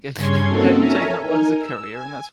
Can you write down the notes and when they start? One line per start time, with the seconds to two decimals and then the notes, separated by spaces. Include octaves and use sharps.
0.16 G2 C#3 C#4 C#5 C6 G#6
0.48 A#3 C4 C#4 D#4 F#4 A4
0.77 A4 A#4 C#5 E5 G#5 A#5
1.25 D#4 A#4 G#5
1.60 E6
1.92 G#5